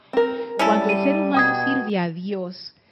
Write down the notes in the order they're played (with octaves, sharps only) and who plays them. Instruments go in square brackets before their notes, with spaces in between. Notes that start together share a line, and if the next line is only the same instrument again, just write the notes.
[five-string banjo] C4 A#4
[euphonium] G3 [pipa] C#4 E4 A4
[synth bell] D#7
[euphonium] B2 [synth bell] G5 D#6 G#6